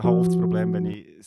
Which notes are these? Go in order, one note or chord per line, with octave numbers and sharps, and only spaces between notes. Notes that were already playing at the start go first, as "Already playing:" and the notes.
F3 F#4